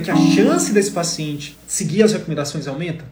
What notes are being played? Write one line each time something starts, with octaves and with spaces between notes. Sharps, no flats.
E3 F#3 C#4 D#4 F#5 G#5